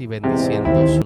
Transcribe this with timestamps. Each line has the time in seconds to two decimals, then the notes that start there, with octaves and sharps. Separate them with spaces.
0.24 E2 G#2 C3
0.65 D#2 C4 E4